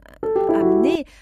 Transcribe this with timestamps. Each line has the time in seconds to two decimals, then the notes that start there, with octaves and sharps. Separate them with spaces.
0.23 A4
0.35 G4
0.49 E4
0.61 F#4